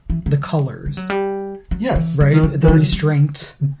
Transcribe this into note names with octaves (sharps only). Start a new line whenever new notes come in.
E3
F#3
G3
F#3
G3
F#3
E3
G3
F#3
F#3
G3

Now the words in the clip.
the colors yes, right the- the, the- restraint